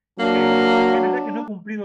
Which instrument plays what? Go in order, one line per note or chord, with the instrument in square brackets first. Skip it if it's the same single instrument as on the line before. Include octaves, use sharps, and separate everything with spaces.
[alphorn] F#3 [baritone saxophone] A#3 [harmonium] D4